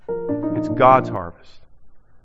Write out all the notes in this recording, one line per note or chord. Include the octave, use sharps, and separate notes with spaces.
F3 A#4
A#2 D4
D#4
F3
D#4
A#2 D4
F3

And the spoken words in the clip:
It's God's harvest.